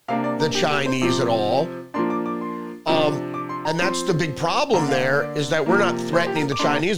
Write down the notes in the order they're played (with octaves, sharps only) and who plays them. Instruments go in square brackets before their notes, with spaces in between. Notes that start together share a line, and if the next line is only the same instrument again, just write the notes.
[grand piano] C3 A#3 D4 F5
D5
A#4
G4
G4
C5
C3 F3 C4 D6
F3 A#3 D4 C6
D6
D6
C6
C3 F3 D4
D6
C6
A#5
F3 C4 C6
D3 A#3 D4 A#5
F5
D5
C3 F3 A#3
C5
G4
A#4
D6
C3 A#3 D4 C6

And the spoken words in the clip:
the Chinese at all. Um, and that's the big problem there is that we're not threatening the Chinese.